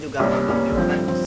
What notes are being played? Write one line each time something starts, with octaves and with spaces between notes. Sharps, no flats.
C2 C3 G3 A#3 C#4
C2 C3 G3 A#3 C#4
G2 F3 C4
F3 C4